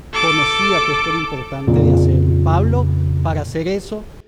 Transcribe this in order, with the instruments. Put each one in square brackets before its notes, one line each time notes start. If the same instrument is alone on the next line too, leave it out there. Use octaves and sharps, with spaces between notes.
[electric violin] A4 D6
[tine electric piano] F2 A#2 C#3